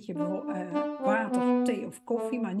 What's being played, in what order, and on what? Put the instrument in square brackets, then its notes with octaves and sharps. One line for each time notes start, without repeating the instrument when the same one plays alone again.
[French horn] D4
D4
D4
C4
B3
A3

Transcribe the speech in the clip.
je bijvoorbeeld uh, water, thee of koffie, maar in